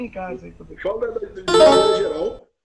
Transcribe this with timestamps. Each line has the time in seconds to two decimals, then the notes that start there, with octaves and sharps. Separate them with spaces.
1.48 F4
1.54 A4
1.60 D#4
1.66 C#4
1.72 A4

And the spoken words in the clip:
Sim, cara, Fala de uma maneira geral.